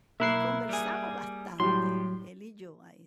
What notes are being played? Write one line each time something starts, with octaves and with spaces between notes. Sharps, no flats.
B1 A#3 E4 E5 F#6 C7
G3 G#4
A2 F#3 G3 C6